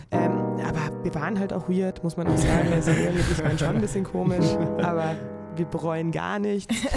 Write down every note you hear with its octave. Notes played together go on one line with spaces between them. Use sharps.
B2 G3 A#3 D#4
E2 C3 D#3
G2 E3 G#3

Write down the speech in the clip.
Ähm, aber wir waren halt auch weird, muss man auch sagen. Also ich meine schon ein bisschen komisch. Aber wir bereuen gar nichts.